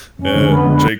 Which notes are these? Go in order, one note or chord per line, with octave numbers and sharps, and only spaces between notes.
F2 C#4
D3 G#3
F2 B3
D3 G#3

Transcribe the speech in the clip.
äh, J.